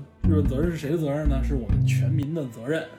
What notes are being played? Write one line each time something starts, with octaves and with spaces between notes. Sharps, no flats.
F#2 F#3
A#1
D#3
A#1
G#2 C3